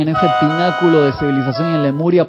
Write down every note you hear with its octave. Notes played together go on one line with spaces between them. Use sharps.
C4 E4 D#5 F#5
D#5 F#5
D#5 F#5
C4 E4 C#5 E5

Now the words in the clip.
en ese pináculo de civilización y en Lemuria